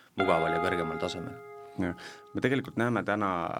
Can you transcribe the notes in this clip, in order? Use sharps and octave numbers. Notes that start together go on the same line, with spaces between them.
G#4 F5